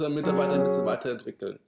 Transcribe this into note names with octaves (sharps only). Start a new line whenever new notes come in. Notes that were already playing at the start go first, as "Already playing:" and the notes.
F#3 C#4 G#4
F#3 C#4 G#4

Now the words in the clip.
einen Mitarbeiter ein bisschen weiterentwickeln.